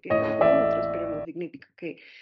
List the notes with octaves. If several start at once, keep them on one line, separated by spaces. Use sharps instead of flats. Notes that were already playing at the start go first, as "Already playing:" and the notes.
A2 C#5 D#5
A1 D5 E5